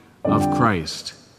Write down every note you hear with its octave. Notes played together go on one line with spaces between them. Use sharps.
F2 D3 G3 D4 D5
G5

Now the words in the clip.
of Christ.